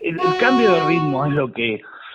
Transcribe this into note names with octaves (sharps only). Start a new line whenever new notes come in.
F#4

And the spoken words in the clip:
El, el cambio de ritmo es lo que